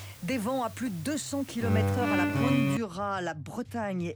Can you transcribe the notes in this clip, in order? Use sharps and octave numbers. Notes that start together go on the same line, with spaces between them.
G2
D4
C#3